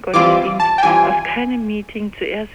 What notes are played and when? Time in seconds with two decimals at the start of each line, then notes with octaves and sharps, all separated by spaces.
0.13 E3 G3 C4 F4 D6
0.60 A5
0.78 G5
0.83 E3 G3 C4 F4 G#5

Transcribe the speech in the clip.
Gottesdienst, aus keinem Meeting. Zuerst